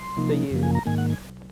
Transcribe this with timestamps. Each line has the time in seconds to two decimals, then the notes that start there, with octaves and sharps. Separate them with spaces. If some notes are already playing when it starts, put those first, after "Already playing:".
Already playing: C6
0.17 C3 F3 A#3 D#4
0.51 F#2 C#3 F3 A#3
0.63 G#5
0.75 A#5
0.86 G#2 D#3 A#3 G#5
0.98 F#5
1.10 G#5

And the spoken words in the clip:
to you.